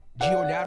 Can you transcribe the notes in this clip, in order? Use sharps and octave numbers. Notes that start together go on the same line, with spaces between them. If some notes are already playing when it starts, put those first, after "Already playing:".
E4 G#4 B4 D5 F#5